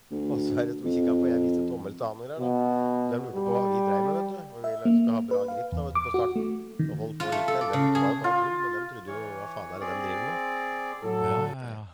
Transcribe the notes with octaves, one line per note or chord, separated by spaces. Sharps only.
D2
F2
B2
G3
E5
A#3
B4
F5
E2
D6
F#4
A3
D#3
F4
A3
A4
D5
C#3
G#4
F4
E3 C#5
C4 G#4 D5
A2 F#3 A4